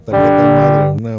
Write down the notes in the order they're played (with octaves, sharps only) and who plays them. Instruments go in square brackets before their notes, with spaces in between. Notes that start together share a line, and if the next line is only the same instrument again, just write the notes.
[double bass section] D3 [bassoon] G3